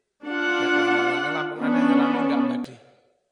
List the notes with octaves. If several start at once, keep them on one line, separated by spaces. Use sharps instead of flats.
D4 F4 F#5
B3 C#4 D4